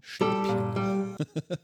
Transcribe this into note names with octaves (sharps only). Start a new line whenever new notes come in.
G3 G4 A4
A#2
G3